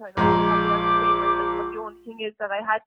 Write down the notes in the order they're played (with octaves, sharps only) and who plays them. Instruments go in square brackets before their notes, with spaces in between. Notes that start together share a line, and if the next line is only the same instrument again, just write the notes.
[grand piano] A#1 G#3 A#5 [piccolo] D6